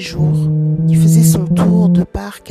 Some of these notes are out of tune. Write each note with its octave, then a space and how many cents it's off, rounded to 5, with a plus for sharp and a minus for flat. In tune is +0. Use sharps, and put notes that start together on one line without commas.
D#3 -25
E3 -35
F3 +5